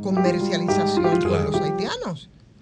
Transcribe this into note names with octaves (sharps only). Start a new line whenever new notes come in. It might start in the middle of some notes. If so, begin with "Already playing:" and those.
Already playing: G#2
G3
G4
F4
G3
G#2 G4
G#2 F4
G4
F4
G3 G#4
F3 G4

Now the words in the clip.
comercialización con los haitianos.